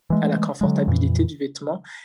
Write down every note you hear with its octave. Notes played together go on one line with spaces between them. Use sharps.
E3 G#3 A3
D3 F#3 G#3
F2 A#2 E3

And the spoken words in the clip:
à la confortabilité du vêtement